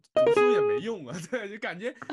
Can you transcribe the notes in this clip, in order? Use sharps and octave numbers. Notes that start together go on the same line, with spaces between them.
D#5
A#4
G#4